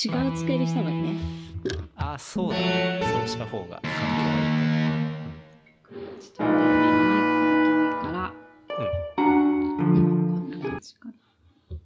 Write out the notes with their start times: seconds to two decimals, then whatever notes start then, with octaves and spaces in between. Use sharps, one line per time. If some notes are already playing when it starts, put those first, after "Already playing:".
0.09 E3
2.35 G#3 B3
2.50 F3 F#3 A3
3.01 G2 A#2 A4
3.84 D#2
6.39 A#1 A#2 G#3 D#4 B4
8.70 D5
9.18 D4 F#4 F#5 A#5
9.79 D3 F3
10.62 C3 G#4